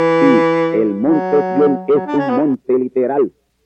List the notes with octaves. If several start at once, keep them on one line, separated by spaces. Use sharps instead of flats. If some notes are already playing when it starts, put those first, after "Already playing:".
Already playing: E3
F#3
F#3
D4
C#4
B3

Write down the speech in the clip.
y el monte Sión es un monte literal